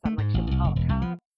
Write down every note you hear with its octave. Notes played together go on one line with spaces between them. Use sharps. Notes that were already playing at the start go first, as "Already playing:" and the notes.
A3
G#2
A1
C2
F#1
E1
C2
F3